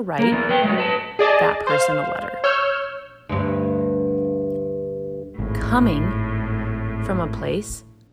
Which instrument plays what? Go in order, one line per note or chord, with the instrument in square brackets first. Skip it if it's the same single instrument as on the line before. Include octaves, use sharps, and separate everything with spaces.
[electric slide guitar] A#3 A#4
E3 B3
B4 G5
F#3 G#3 A3
B4 A5
[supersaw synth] G#4 D5 D#5 A5
C5 F5
C#5 E6 F6 G6
[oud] D2 G2
[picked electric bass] G#1 [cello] A2